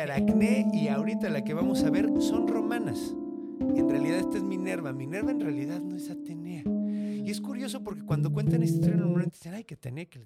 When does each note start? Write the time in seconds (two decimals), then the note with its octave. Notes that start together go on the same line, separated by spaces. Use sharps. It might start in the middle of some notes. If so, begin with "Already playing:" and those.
0.17 G#3
0.29 A3
0.40 G#3
1.61 C4
1.80 D4
1.97 D4
2.16 E4
2.34 F4
3.61 C4
3.69 D4
3.78 E4
5.23 D4
6.66 G#3
8.11 D3
8.47 E3
8.83 F3